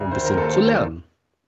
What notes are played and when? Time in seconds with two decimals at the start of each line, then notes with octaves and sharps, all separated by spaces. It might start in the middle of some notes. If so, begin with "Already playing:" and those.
Already playing: D2
0.11 D#3 C5
0.25 A#4
0.33 D#2 A4 C5
0.56 D#3